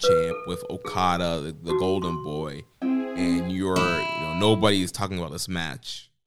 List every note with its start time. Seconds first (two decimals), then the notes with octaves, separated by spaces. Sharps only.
0.04 B4
0.31 A4
0.85 G#4
1.70 F#4
2.02 C6
2.82 C4 E4 G#4 G5
3.76 E4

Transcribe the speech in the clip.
champ, with Okada, the, the Golden Boy, and you're you know nobody is talking about this match